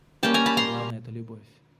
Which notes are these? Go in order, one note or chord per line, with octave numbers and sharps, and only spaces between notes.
G3 A#3 C#4 G5 A5
G#5 A#5
A5 B5
A#5 C6